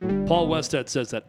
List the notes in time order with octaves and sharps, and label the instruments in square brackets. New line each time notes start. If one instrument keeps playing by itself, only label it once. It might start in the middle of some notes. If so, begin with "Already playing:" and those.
[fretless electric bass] A2 [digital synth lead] F#3
[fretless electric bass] G1 G2 [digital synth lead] G3
[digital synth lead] B3
[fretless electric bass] B2